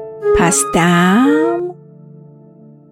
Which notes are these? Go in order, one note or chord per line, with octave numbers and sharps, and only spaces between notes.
G#4
C#4
D#6
A#4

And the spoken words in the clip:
پس دم